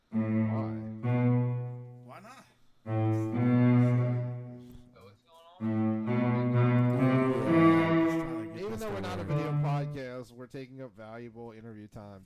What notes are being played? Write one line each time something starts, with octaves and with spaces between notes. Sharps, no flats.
A2
B2
A2
B2
A2
B2
B2
C3
E3
D3